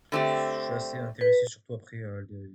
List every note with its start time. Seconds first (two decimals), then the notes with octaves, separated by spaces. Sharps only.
0.12 D3 A3 C4 G4
1.21 B4